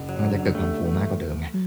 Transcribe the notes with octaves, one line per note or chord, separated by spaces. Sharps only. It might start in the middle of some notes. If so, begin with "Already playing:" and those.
Already playing: F#1
F#3
D3
G3 A3
E2 A3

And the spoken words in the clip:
มันจะเกิดความกลัวมากกว่าเดิมไง